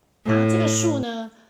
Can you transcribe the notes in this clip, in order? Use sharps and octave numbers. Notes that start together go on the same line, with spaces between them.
A2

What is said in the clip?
然后这个树呢，